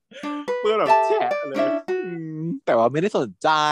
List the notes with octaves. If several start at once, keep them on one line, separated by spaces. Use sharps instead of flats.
D4
B4
G4 A4 E5 A5
D5
C#4 D4 E4 E5
F#4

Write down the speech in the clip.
เปื้อนแบบแฉะเลยอืมแต่ว่าไม่ได้สนใจ